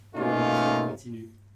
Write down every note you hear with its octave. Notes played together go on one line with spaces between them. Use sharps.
B2 A3 A#3 C#4 D#4 F4